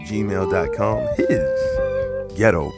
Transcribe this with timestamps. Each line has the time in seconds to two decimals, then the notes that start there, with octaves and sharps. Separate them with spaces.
0.14 G4
0.26 G#4
0.40 G4
0.53 G#4
0.65 A#4
0.77 D5
0.91 D#5
1.03 D5
1.17 C5